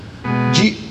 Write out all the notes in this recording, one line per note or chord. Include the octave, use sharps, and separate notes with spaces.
B2 G#3 B3